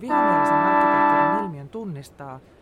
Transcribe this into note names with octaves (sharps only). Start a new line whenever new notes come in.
G3 D4 E4 A5